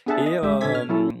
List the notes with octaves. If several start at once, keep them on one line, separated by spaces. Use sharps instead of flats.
B3 D4 G#4 E5 F#5 A5
D#5
A1 G#3 G4 E5
A#2 D3 C#4 A4 G#6 B6
F6
F#3 C#4 E4 A4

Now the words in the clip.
Et euh,